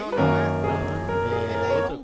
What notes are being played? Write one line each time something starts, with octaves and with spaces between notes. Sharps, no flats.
B4
F#2 D#3 A#3 C#4 A#4
G#4
A#4
G#4
A#4
C#5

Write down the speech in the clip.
Não, não é. Não, não, não. É, É da outra Iron?